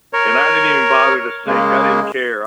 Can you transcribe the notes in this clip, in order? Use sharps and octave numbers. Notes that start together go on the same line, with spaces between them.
A#4 C#5
C#3 G#3 A#3